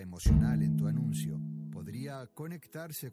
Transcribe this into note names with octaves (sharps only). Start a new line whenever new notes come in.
D#3 A3